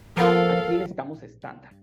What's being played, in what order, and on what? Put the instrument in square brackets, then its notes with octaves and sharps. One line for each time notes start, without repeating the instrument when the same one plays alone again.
[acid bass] F3 [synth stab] A#3 B3 F4 [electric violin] A4 F5 [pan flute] A#4